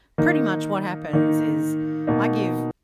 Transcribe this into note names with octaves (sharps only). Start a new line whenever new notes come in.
D#3 A#3 D#4
D#3 A#3 D#4
B2 A#3 D#4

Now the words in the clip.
pretty much what happens is i give